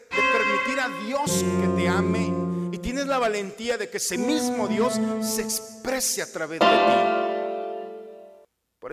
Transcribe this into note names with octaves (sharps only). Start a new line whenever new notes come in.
C#4 C5
F#2 F3
B3
A3
G3 A3 F4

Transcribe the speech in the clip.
de permitir a Dios que te ame y tienes la valentía de que ese mismo Dios se exprese a través de ti. Por